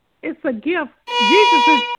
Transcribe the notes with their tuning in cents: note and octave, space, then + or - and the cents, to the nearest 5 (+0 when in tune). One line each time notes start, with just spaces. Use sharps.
B4 -45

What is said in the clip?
it's a gift. Jesus is